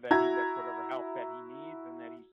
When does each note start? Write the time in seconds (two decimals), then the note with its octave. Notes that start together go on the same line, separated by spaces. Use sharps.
0.11 E4 F#4 A#5 G#6